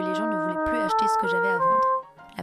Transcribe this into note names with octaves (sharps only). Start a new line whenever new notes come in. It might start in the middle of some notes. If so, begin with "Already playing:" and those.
Already playing: D#4
D#4
A4
A#4
C5